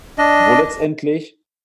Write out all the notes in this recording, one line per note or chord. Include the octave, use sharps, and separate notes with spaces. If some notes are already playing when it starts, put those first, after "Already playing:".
D4 D#5